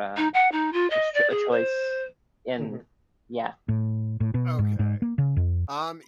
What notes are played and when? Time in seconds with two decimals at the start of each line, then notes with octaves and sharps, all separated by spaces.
0.17 D#4
0.34 F#5
0.52 D#4
0.73 F4
0.90 D#5
1.14 D5
1.30 G#4
1.51 C5
3.68 A2
4.20 A2
4.34 B2
4.59 G#2
4.79 G#2
5.02 A#3
5.18 C#3
5.36 F2